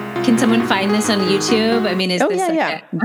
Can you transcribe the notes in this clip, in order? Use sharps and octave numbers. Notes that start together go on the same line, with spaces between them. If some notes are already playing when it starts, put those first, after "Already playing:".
Already playing: C2 G#3 F4
C2 F4
B2
F4
G#2 F#4
G#3
G#4
G#2
G#4
D#3
G#2 F#4
G#3 F#4